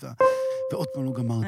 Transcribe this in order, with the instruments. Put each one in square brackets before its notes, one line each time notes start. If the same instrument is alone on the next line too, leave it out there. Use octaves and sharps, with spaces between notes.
[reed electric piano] C5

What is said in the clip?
ועוד פעם לא גמרתי.